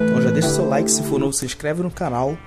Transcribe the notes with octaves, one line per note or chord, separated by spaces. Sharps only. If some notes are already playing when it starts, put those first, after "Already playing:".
Already playing: A2 E3 A3 B4
D3 A3 E4 G4 B4
C5